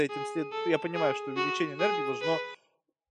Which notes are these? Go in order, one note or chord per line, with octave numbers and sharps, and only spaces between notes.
G#4
A4
G#4
F#4
G#4
B4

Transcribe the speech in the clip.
этим следует. Я понимаю, что увеличение энергии должно